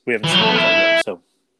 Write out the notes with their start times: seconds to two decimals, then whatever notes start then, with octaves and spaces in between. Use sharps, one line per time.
0.24 E3
0.32 F#3
0.41 A3
0.48 B3
0.56 E4